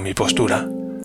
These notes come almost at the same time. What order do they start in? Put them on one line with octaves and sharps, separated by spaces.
G#3 C4 A4 F#3